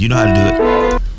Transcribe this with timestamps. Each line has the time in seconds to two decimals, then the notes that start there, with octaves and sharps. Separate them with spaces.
0.13 E4 F#4
0.59 B3 F4 A4 B4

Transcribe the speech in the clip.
You know how to do it. All,